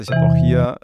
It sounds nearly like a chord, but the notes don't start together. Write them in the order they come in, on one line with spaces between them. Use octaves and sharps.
C3 E3 E2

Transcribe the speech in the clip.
ich habe auch hier